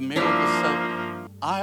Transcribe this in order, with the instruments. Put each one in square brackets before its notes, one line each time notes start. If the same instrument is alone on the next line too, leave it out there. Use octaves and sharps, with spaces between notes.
[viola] F3 A#3 [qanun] D4 E4 F5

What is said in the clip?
miracles, so I